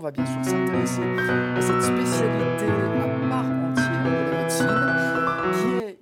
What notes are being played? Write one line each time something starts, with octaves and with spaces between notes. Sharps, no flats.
C3
F#3
B2
F#3
G6
B2 F#6
F#3
E6
B2
E3
E3
A2
C3
C3
C3
C3 G6
E3
E3
C3 F#6
E6
F#6
E3 F#6
E3 E6
D6
F#3 E6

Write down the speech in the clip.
va bien sûr s'intéresser à cette spécialité à part entière de la médecine qui est,